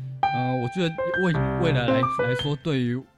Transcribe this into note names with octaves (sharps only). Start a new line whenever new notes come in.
G5
C5
G6
C2
C4
D6
B4
G7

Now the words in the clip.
嗯，我觉得未未来来来说，对于